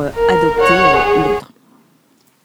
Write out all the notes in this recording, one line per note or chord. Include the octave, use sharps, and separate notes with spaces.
A#4
C#5 F#5
G#4